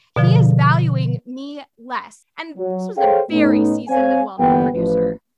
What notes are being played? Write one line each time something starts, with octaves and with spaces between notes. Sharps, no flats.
B2 D3 F3
F#3
G#4 A4 C5 C#5 F5 G5
A2 A3 B3 C#4 D#4
C4 C5 C#5 F5 G#5
G1 E3 A#3 B3 G5
A1 F3 B4